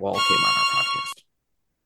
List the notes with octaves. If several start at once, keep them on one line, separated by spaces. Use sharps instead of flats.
C#6 F6